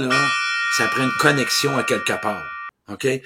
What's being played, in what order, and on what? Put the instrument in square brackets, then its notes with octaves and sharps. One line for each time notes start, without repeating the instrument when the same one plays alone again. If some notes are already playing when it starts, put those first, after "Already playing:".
[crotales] D6 F6 F#6 A#6 D7 D#7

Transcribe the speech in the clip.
là, ça prend une connexion à quelque part. OK?